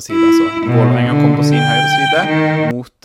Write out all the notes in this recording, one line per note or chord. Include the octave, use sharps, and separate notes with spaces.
E4
B2
D3
G5
D#3